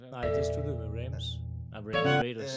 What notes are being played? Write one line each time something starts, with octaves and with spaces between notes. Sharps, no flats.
E2 A#2 A4 D5 E5
E3 B3 A4 C#5 D5 F5
C#3 F4 F#5